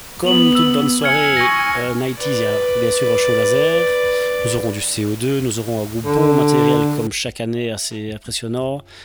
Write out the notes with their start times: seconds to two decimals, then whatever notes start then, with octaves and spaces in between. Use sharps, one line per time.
0.24 B3 F7 F#7
0.55 E6 F#7
1.04 G#5 F6 G#6 C#7
1.36 C#6 A#6
2.17 B4 D5
6.05 D3